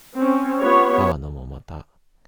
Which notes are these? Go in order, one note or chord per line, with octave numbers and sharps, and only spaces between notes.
C4 C#4
B3 F4 G4 C#5